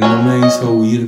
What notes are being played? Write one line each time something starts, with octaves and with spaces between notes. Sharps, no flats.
F#3 A3 C#4 C#5
D#5